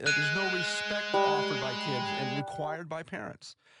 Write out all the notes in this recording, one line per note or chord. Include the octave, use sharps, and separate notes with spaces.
G#3 F#6 D#7
G3